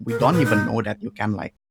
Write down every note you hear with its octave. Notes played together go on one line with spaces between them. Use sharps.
A#4
C#3 G#4
A#2 B4
B2 D#4
G#3